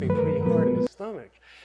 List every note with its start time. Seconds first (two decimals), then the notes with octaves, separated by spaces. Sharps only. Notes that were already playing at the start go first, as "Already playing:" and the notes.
Already playing: G2 D#3 F#3 A3
0.10 B4
0.19 A#4
0.46 A#2 F3 G#3 B3 B4